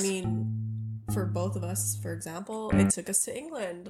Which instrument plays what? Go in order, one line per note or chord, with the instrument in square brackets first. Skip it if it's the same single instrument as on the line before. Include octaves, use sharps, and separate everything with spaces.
[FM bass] A2
G#2
[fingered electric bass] G2